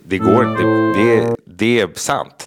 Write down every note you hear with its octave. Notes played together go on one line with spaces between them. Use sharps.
A2 A4
D5
A2 C5
A#2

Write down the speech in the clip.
det går det, det, det är sant.